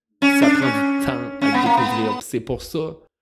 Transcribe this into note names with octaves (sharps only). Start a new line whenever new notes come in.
C#4
D4
C#4
C#4
B3
A#3
B3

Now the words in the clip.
Puis ça prend du temps à le découvrir. Puis c'est pour ça